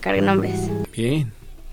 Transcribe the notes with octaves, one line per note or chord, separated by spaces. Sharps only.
G#2 E3 G3 G4
F#4
G#4